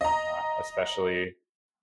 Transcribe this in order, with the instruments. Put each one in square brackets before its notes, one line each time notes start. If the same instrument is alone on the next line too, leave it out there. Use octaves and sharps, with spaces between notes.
[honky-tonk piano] D#5 A#5